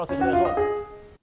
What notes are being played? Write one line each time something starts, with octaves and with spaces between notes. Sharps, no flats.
C#4
F#4
F4
D#5
G#4